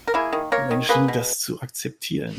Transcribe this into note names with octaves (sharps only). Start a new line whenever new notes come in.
A#4
A#3 E4 G#4
D#3
A#3 A#4 C#5
D#3
A#3 G#4 B4
B2